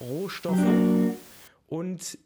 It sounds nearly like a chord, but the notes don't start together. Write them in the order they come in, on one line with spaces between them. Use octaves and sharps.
F#3 G4 D4 A#3 F#4